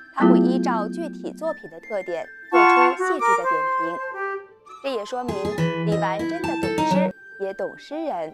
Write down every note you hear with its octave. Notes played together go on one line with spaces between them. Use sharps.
F#3 A3 B3 E4 F4 G#4
F4 F#5 A5 C#6
F#4
A#4 D6
C5
G4
G#4
G#4
E3
D#5
E4
A5
A4
D#4
F#3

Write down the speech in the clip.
他会依照具体作品的特点做出细致的点评，这也说明李纨真的懂诗，也懂诗人。